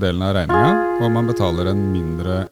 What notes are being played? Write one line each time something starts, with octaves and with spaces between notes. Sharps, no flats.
F4 G#4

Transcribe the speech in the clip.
delen av regninga, og man betaler en mindre